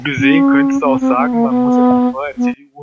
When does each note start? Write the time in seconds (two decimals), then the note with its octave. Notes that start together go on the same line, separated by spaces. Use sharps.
0.19 C#4
0.83 C4
1.01 C4
1.17 B3
1.33 A#3
1.49 B3
2.37 B3